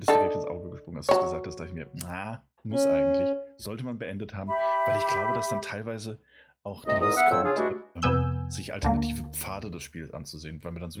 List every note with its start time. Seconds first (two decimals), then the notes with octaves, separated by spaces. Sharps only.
0.08 D4 D#4 A4
1.09 F#3 C#5
2.72 C#4
4.47 G4 E5 B5
6.86 C2 C3 A3 D#5
6.99 E2 G#2 A#4 A#5 D#6
7.15 B3 E5 F#5
7.29 F2 F3 C#5 G5 E6
7.43 C#3 C#4 D4 F4 G#4
7.56 G2 G#3 A3 D4 E4 F#4
8.02 F2 C3 B3 G#5 E6 G6
8.83 D2 D3 A#3